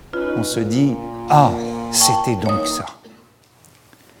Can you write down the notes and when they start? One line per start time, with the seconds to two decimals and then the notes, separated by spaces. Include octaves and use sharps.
0.13 C#4 D#4 F4 B4
0.51 A#2
2.00 G5 A5 C#6
2.46 E3 A#3 D#4 C#5 D#6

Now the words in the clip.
on se dit Ah, c'était donc ça.